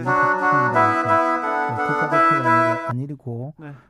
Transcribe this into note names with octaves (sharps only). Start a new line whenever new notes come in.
F#3 D4 F#4
F#3 D4 F#4
B3 E4 B4 E5
B3 E4 B4 E5
B3 D4 A4 F#5
B3 D4 A4 F#5
E4 B4 E5
E4 B4 E5